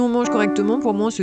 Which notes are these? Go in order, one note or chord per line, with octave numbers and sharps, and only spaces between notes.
D4 F#4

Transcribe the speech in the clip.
on mange correctement, pour moi, on se